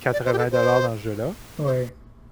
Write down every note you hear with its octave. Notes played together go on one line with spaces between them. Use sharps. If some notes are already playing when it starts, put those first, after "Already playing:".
D5
C5
G4
A4
C5
C5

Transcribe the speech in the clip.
80$ dans ce jeu-là. Oui.